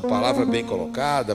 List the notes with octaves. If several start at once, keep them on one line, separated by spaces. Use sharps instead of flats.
B3
C5
C#4
C4
A#3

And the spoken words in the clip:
palavra bem colocada,